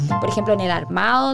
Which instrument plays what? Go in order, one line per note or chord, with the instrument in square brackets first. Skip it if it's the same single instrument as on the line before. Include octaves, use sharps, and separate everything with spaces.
[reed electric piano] G2 A#2 F5 A5 C6